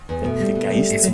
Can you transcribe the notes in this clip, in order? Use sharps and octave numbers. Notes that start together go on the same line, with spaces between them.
E2
B2 A3
G3
B2
G3